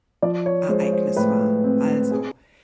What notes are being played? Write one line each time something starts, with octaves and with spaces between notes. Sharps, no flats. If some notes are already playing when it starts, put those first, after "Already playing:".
F3 D5
C#5
G#3 C5
C#5
C5
A2 B4
C4
G#4